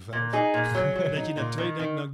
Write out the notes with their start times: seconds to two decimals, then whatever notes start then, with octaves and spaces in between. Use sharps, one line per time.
0.13 A#2
0.33 D#4 G#4
0.54 A#2
0.75 F#3
0.96 F#3
1.17 D#4
1.37 A#2
1.58 D#3
1.79 D#3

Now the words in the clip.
vijf. Dat je na twee denkt, nou, ik